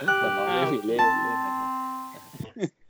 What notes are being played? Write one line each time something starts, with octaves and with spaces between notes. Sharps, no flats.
G4 F#6
C4 A5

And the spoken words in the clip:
หัวเร้อนเล่มีเล่เล่ไหนมา